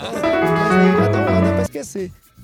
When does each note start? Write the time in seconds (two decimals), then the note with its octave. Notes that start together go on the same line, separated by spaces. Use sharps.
0.15 D4
0.23 E4
0.33 F#4
0.41 E3 G#4
0.56 G#4
0.69 F#3 F#4
0.84 G#4
0.98 G#2 E4
1.14 F#4
1.27 F#2 E4
1.42 D4